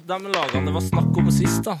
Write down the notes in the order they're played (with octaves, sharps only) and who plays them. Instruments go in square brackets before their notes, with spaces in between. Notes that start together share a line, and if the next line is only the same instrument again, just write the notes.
[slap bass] F#2
D#1
C#2
A1